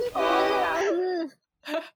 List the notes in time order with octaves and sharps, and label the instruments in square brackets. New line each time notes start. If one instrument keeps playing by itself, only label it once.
[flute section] C#4 B4 D6 [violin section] E4 G4 D#5